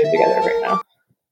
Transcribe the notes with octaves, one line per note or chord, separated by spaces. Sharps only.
E5
A5
A#4
D6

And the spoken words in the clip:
them together right now.